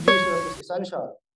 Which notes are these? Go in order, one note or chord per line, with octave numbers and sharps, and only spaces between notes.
C#5